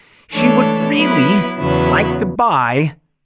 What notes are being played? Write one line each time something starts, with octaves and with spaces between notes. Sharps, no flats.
E3 A3 D4 A4 C#5
F#3 B3 E4 B4
E2 C#3 F#3 B3 E4